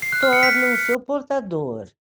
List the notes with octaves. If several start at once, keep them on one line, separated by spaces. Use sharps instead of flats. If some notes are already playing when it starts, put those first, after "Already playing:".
C7
F#6
F6
C#7
B6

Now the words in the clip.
tornam seu portador,